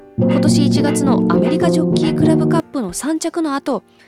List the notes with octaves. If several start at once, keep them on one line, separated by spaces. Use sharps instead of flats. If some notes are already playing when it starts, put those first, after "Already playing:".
A#2 F#3 C4
A#2 F#3 C4
F#3 A#3 D#4 A4
F#3 A#3 D#4 A4
F3 C4 F#4 C5
F3 C4 F#4 C5
D#3 A#3 D#4 F#4
D#3 A#3 D#4 F#4